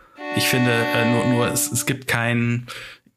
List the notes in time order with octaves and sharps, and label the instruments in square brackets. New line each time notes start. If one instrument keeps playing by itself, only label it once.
[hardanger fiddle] D4 F#4